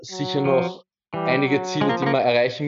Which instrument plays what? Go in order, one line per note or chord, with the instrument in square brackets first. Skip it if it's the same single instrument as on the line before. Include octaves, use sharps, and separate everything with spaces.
[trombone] F#3
[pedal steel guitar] F3
[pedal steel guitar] E3 [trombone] G3
[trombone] F#3
[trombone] F3 [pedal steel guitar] G#3
[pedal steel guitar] A#3
B3
A#3